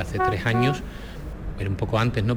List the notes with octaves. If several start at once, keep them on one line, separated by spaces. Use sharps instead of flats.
F#4
F#4